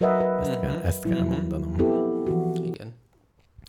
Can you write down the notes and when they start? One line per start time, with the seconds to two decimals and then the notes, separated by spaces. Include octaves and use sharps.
0.01 F#3 A#4 B4 D#5 E5 F#5
0.20 B4
1.05 F3 F#3 E4
1.79 B3 C4 E4 G4 A4
2.27 E3 F3 F#4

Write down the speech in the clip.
Ezt, uh-huh, kell, ezt kell mhm. mondanom. Igen.